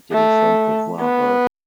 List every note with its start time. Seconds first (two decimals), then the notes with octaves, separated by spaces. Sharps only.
0.12 A3
1.00 B3